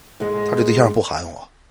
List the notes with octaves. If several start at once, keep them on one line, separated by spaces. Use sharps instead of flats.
G#2 G#3